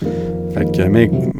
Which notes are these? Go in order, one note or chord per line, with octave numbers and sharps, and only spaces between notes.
F2 D#3 A#3
F2 D#3 A#3
C3 F#3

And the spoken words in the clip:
Fait que, mais